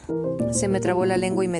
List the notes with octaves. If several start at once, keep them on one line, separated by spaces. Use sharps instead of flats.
E3 A#4
C3 C5
A#2 D5
A#2 C5
G3 A#4
G3 F4
A#2
A#2
G3 E4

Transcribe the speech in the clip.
se me trabó la lengua y me